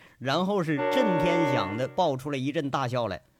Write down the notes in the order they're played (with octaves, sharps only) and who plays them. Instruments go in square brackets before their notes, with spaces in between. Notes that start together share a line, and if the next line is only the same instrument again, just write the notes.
[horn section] D4 F#4 A#4 C#5 D5